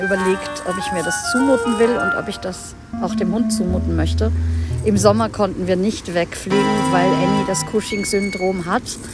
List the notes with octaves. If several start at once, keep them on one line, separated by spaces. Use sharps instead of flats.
G5
F#3
D4
F#4
G#5
F#5
F5
A#4
G#4
G3
F5
A#3
A3
A3
E2
B2
G#2
D#3 C4 B5
C#7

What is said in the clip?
überlegt, ob ich mir das zumuten will und ob ich das auch dem Hund zumuten möchte. Im Sommer konnten wir nicht wegfliegen, weil Annie das Cushing-Syndrom hat.